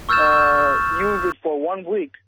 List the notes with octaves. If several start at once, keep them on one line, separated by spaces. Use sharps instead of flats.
C#6 E6 F6 G6 A6 E7